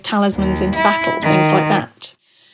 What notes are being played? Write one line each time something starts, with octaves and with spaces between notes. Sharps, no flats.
D#2
E4
D#3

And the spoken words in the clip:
talismans into battle, things like that.